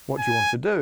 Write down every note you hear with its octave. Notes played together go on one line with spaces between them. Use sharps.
G#5